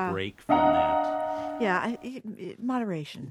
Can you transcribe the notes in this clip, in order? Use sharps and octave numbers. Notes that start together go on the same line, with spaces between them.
D4 D#5 F5 F#5 A#5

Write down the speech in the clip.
little break from that. Yeah, I, it, it- moderation.